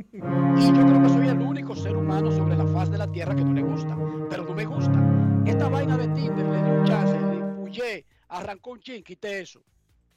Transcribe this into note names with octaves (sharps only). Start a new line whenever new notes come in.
C#3 F3
G2 D#3
C#3
D#3
D#3
D#3
G#2 C#3 F3
D#3
D#3
D#3 G3